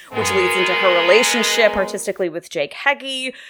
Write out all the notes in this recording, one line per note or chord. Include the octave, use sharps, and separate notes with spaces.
G#3 B3 A#4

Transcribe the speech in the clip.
which Mhm. leads into her relationship artistically with Jake Heggie.